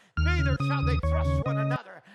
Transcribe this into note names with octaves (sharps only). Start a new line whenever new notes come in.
D#2 F6
C#3
C#3 D#6
D#2
D#2 C#5
C#3
C#3 D#5